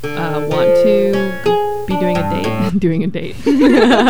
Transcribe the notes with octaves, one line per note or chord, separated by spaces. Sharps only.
D3
F3
C#4
G#4
D4
G2
A2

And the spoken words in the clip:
uh, want to g- be doing a date, doing a date,